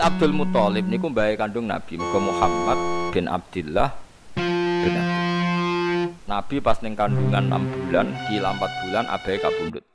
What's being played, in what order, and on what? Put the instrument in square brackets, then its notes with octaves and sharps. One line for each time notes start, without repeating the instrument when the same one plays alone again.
[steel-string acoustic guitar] F#3
[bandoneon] F2 F3 C#6
[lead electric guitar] F3 F4
[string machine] C3
F#5
A4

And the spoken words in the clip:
Abdul Muthalib niku mbah kandung Nabi Muhammad bin Abdullah bin Abdul Muthalib. Nabi pas ning kandungan 6 bulan, kila 4 bulan abai kapundhut